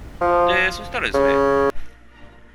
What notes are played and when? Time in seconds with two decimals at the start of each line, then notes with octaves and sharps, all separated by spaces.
0.21 F3
1.14 C#3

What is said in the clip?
で、そしたらですね、